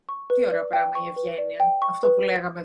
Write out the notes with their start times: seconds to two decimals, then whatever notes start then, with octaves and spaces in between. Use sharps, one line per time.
0.09 C#6
0.30 B4
0.52 D5
0.73 G5
0.95 C#6
1.16 B4
1.38 D5
1.60 G5
1.82 C#6
2.03 B4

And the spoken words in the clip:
Τι ωραίο πράγμα η ευγένεια. Αυτό που λέγαμε